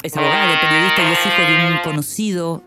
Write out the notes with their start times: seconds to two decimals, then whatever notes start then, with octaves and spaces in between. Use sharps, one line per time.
0.15 D#3
0.99 F3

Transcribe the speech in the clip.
es abogado, periodista y es hijo de un conocido